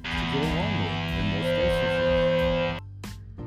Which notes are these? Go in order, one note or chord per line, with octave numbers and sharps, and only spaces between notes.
E2
C5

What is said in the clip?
to get along with in most instances.